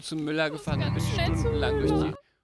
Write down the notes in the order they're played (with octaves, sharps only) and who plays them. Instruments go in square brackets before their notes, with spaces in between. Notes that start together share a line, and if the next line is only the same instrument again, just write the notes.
[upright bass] B1 [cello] E2 G2 [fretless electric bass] E3 F#3
[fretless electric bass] C#2
[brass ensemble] D#2 [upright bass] E3